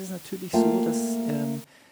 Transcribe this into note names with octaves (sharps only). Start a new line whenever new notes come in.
A3 A#3 F4 G5